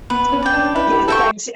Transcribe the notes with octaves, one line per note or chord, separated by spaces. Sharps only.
B3 B4
C#4
D5 G5
D4
E4 B4
G4
A4 E5 G5 C#6